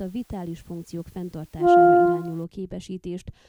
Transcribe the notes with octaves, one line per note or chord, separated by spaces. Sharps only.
F4